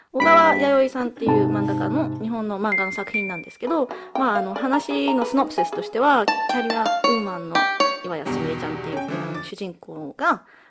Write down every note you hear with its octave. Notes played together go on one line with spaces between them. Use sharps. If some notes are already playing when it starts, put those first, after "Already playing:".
G2 A#3 D4 G4 B5 B6 D7
G#2 C3 A5
C7
D7
B4
F#3
G5
F5
D5
A#5
G#4
A#5
B4
D#4
G#5
G#4
A5
G5
A5
F5
C#5
G4
C#5
E2 G2 B2 D#3 F#3
C#4 G5
D3 E3 F3
D6 A6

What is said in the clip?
小川弥生さんっていう漫画家の日本の漫画の作品なんですけど、まああの話のスノプセスとしては、キャリアウーマンの岩谷すみれちゃんっていうあの主人公が